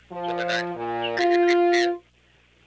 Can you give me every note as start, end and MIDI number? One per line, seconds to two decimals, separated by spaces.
0.12 0.72 53
0.75 1.18 46
1.18 1.91 65